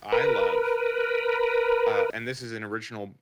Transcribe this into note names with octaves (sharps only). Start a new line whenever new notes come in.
A#4 B4